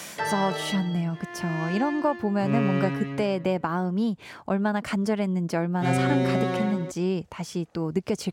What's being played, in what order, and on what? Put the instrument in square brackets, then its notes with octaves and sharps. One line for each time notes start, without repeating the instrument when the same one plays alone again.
[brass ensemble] D#3 [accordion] A4 D5 [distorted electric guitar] E5 [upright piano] A5 G6 A6
[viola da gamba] F4
C#3
[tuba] C3 [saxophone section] F#3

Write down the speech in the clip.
써 주셨네요. 그쵸? 이런 거 보면은 뭔가 그때 내 마음이 얼마나 간절했는지, 얼마나 사랑 가득했는지 다시 또 느껴질